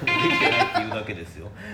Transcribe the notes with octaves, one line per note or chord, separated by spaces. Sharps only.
F4
F4
F4
D4
F4